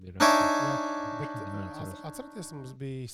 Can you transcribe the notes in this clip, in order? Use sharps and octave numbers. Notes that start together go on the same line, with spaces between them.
D4 D#4 C#5 E5 G#5 D6